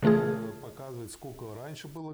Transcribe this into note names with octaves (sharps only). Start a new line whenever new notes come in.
C#3 E3 A3 F4 G#4